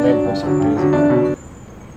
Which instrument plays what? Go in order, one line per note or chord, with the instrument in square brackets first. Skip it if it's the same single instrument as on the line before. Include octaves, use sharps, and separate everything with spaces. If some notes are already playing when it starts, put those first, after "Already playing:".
Already playing: [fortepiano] D4
F#3
G2
D3 F#3
G2
D3 F#3
E2 D4
B2 F#3